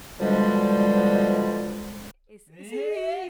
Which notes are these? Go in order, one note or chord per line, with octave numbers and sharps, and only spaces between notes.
B2 D3 F3 G3 G#3